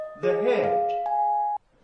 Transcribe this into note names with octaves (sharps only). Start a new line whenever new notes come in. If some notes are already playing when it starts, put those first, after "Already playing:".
Already playing: D#5
G#4
F5
G#5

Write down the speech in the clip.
the head.